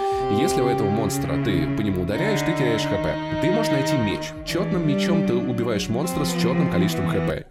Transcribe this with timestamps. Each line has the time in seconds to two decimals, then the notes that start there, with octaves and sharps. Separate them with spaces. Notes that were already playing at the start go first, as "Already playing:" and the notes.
Already playing: G4
0.19 C3
0.57 C#3
1.35 E4
2.13 D3 D#4
2.91 D#3
4.47 E3 D4
4.86 G3
5.25 F#3
6.03 F3 C4
6.28 B3
6.55 C4
6.81 E3 B3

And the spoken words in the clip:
Если у этого монстра ты по нему ударяешь, ты теряешь хп. Ты можешь найти меч. Четным мечом ты убиваешь монстра с четным количеством хп.